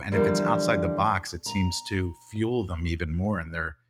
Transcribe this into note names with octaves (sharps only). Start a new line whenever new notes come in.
D3 E3 F3 G3 A#3
A#5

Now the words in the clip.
And if it's outside the box, it seems to fuel them even more, and they're